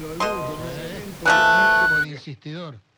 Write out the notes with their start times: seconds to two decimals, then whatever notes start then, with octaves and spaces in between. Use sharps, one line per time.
0.20 B2 D#5 C6
1.25 E3 F3 A3 F#6